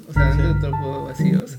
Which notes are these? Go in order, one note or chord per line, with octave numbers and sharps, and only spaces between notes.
A#1 G2 D3 A#5 F6 B6
A5
D#3 F#3 G3